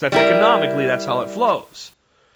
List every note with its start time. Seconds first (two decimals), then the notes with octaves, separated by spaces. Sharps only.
0.12 G3 E4 A#4